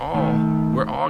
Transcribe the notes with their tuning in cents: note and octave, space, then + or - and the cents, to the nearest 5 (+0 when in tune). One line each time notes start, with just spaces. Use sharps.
D#3 +20 A3 -10